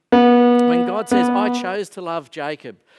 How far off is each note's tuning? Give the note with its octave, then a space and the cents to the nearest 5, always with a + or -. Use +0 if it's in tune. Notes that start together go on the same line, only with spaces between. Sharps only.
B3 -30
B3 -15